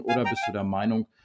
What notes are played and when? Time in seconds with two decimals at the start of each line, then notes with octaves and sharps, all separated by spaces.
0.09 F5 G#5
0.25 G5 A#5
0.36 G5
0.42 F5 G#5